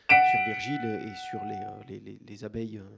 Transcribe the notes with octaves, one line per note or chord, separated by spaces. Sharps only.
F#5 B6 D7 E7